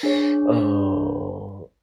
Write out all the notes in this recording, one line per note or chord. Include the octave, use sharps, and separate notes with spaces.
D4 G#4 C#5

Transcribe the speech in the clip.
呃。